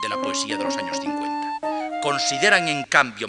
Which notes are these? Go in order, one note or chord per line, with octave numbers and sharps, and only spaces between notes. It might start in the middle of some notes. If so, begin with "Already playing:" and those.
Already playing: C6
C4
C#4
D4 A#5
C4
C#4
C#4
C#4
D4 A5
D#4 A5
G#5
F#5
F5